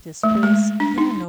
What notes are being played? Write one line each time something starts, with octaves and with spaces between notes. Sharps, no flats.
A3
G#3
D4
D#4